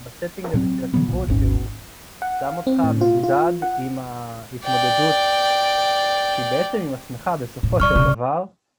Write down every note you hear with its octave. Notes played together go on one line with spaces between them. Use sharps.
A#2 F#3 C4
D3 E3 F#3 B3
B1 A#2
D#1 G#1 G#2 C#4
F#5
F5
C4
A2
F4
F4
F#5
D5 G5
A2
F#3 D5 C#6 F6
C#3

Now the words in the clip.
ב setting הזה של הטיפוס, שהוא שם אותך מבודד עם ההתמודדות שהיא בעצם עם עצמך בסופו של דבר,